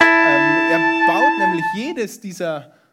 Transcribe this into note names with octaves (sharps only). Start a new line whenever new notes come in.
E4 A5